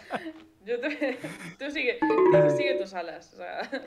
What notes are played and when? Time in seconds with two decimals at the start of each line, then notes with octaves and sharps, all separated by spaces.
2.02 D#4
2.10 A4
2.18 F#4
2.26 F4
2.33 D5